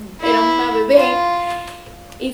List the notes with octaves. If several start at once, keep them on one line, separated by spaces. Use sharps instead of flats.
E4
F4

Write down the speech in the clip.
era una bebé. Y